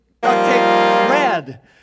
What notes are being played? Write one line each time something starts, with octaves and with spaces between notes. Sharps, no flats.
F3 G3 A#3 D#4 F4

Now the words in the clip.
duct taped red.